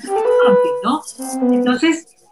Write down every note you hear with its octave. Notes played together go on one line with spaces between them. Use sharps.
G4
A4
B4
C4
C4
B3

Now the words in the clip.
antes, ¿no? Entonces,